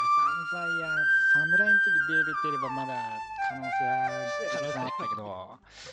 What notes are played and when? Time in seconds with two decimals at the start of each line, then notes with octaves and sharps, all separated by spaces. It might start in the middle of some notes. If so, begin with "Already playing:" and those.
Already playing: D6
0.27 F6
0.97 G6
1.65 G6
2.00 F6
2.12 G6
2.22 F6
2.34 D6
2.68 A5
3.38 G5
3.50 F5
3.61 F5
3.72 G5
4.07 D5
4.77 A5
4.87 C6
5.00 D6